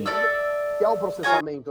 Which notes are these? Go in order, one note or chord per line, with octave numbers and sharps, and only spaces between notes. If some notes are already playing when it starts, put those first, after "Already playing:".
A4 D5 E5 E6
F4 C#5 G#5 A#5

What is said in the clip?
ainda, que é o processamento.